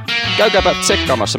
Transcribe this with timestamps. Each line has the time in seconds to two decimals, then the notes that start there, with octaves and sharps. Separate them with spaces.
0.09 A#3
0.26 F#3
0.91 E3